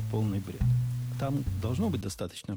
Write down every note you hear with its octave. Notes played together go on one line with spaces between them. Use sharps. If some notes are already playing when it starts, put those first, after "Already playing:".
Already playing: A2
B2
F#2